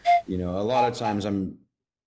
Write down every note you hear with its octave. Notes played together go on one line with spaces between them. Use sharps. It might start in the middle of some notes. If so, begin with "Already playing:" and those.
F5
G#5
G#5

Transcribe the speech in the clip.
you know, a lot of times I'm